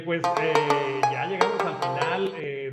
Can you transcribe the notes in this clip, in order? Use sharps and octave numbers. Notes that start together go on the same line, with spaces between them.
F3
A3
A#4
D4
G#5
A#4
G3
F3
B4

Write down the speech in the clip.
pues eh, ya llegamos al final eh,